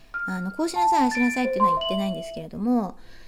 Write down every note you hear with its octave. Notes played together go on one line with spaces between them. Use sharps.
F6
A5
A6 D7
C5
C6
E5 F#7